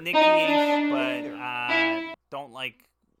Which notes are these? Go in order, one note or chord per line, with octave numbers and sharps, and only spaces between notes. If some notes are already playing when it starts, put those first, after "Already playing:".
D#4
D4
E4